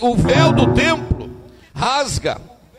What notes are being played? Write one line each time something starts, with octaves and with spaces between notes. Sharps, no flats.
F2
C#3
A#2
E2
B2